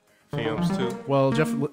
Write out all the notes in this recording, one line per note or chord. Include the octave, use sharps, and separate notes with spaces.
D3
D#3
F3
G3
A#3
A#3